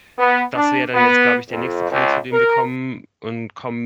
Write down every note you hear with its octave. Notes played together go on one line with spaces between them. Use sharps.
B3
D4
B3
F2
C#2
A#4